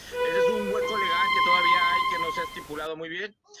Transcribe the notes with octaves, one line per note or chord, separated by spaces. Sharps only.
B4
C6